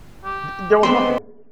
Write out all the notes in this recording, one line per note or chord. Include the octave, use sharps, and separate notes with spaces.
G4
G#3 B3 C4 D4 E5 C6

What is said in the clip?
th- there was nothing.